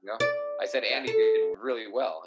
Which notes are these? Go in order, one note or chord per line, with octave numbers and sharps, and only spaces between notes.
D5
A4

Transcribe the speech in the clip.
You know? I said. Andy did really well.